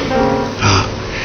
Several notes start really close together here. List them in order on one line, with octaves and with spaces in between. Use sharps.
C4 A#3 C#3